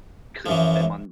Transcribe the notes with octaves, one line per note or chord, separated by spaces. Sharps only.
F#2 E3 F3